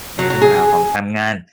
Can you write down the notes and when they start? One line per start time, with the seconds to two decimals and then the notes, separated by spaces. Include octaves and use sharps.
0.19 F#3
0.30 F#3
0.42 G#4